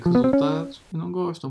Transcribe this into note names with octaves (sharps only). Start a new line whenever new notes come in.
F3
B3
C4
C#4